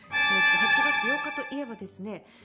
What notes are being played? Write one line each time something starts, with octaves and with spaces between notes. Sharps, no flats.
G#5 A5 D6 A6